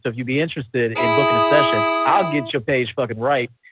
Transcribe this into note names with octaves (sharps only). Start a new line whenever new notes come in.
E4 G#4 D#6